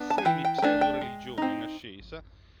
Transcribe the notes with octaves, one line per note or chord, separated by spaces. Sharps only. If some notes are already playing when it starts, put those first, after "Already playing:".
Already playing: B3 D4
A5
G#5
E3 G5
G5
G5
A3 D4 G#5
G5
G#3
C4 D#4